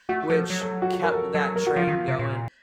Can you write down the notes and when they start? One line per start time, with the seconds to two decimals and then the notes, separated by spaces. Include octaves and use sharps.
0.09 A3 F#4
0.30 F3 A4
0.50 F#3
0.61 A4
0.82 F#4
0.93 F#4
1.03 A#4
1.13 A4
1.34 F#3 A4
1.56 A#4
1.67 F#4
1.76 F3 F4
1.88 D#3
2.08 C3
2.19 A#2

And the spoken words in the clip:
which kept that train going.